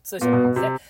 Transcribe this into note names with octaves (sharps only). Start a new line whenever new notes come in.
A#2 B3
B2
B2
C3